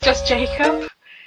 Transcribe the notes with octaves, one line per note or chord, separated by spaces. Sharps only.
G#1 D2 C#5
D#4 A#4 E5 F5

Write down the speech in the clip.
Just Jacob.